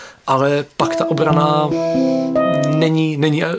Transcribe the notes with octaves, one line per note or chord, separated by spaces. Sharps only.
E4
E3
E4
C4
D#5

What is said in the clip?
ale pak ta obrana není, není